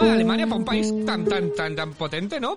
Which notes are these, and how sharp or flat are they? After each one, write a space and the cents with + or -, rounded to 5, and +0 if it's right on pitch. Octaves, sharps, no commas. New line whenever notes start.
A3 +35
A3 -35
G#4 -10